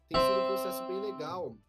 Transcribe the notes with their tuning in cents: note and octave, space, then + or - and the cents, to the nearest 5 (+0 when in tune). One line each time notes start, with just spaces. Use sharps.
C4 +0 E5 -5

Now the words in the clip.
tem sido um processo bem legal.